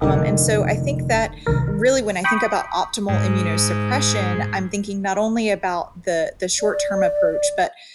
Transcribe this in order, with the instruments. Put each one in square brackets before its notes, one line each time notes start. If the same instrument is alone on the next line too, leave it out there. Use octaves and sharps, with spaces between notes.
[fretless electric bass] F1 D3 D#3
[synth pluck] C2 D#3 A#4
G5 B5 C#6 D#6
[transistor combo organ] G#2
[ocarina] D5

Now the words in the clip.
Um, and so I think that really when I think about optimal immunosuppression, I'm thinking not only about the, the short term approach, but